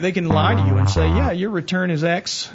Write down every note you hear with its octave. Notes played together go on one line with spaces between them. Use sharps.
G2
E2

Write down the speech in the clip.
They can lie to you and say, yeah, your return is X.